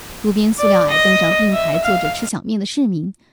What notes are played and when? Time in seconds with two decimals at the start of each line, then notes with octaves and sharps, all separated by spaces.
0.58 D5
0.89 D#5
1.53 E5
1.85 F5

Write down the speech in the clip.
路边塑料矮凳上并排坐着吃小面的市民，